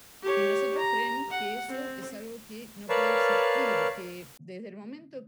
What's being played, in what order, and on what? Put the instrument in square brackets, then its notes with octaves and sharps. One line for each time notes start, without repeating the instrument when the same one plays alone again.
[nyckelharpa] G4 C#5
A#5
F#5
C4
[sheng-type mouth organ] A#4 B4 C#5 D5 F5 A5